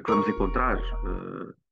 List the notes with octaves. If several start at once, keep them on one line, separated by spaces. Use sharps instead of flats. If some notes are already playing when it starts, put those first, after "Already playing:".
A#4 C#6
E1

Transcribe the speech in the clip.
é que vamos encontrar, uh,